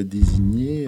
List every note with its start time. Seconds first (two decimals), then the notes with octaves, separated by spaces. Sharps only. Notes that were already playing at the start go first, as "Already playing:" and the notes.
0.22 F2
0.27 F#2
0.33 G2